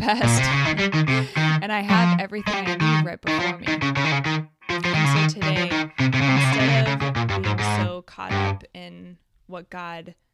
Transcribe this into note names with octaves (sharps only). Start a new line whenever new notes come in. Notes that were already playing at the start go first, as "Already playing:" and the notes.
A#2
C3
C#3
D#3
G3
D#3
C3
D#3
G3
F3
G#3
G3
F3
D#3
D#3
F3
D#3
C#3
C#3
D#3
C#3
D#3
F3
F3
D#3
C#3
D#3
D#3
F3
D#3
C3
C3
C#3
C3
C#3
C3
C#3
C3
C#3
C3
C#3
C#3
A#2
G2
G#2
G#2
G2